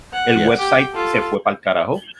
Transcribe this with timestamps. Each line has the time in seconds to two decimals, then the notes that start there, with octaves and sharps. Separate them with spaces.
0.13 F#5
0.58 G4 G5
0.93 F4 A4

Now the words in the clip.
El Yes. website se fue para el carajo.